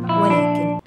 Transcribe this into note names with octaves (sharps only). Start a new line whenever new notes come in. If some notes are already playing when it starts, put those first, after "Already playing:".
Already playing: A#2 F3
E4
D4